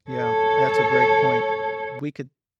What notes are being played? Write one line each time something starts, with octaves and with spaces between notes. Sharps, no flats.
A4 C#5